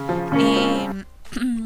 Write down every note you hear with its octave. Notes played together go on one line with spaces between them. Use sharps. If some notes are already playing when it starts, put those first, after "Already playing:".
Already playing: C#3
F3
C#3 A#3 C#4
C4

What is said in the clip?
Eh,